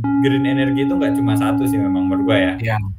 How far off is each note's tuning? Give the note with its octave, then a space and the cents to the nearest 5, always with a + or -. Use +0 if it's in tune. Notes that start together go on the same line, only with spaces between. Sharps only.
C#4 +15